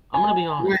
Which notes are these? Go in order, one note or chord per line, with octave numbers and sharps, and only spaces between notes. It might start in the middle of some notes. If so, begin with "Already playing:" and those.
G#5